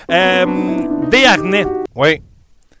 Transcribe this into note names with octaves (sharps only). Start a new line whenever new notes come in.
C4
B3
C4
D4
D#4
E4
D#4
D4
D#4
D#4
D#4
G4
G4
F#4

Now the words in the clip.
Euh, Desharnais. Oui.